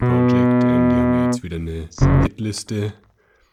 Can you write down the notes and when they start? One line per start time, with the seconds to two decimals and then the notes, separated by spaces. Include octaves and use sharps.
0.02 B2
2.01 F1 C#3